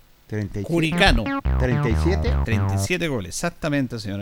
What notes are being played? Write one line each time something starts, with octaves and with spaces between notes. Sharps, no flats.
F3
D#1
C#4
C2
D3
D#2
C#2
G2